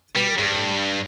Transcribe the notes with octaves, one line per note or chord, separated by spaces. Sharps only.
G3
G2